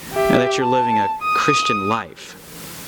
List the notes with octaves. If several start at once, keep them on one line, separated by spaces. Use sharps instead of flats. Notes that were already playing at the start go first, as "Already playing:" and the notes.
G4 E5
A5
D#6